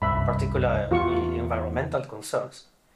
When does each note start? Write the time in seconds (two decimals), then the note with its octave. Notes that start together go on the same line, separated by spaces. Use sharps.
0.02 F#1 C2 G2 E5 B5
0.91 E2 F4 G4 C#6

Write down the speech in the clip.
particularly environmental concerns,